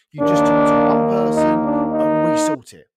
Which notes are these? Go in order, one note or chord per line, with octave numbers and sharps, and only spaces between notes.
D#2 D#3 A#3 D4
D#4
D4
D#4